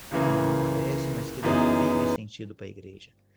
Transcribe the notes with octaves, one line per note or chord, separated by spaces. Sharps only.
C#2 C#3 E3 A#3
F#2 E3 B3 D#4 G#4